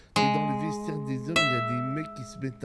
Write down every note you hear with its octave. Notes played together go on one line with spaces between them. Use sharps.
G#3
E5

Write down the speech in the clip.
Tu es dans le vestiaire des hommes, il y a des mecs qui se mettent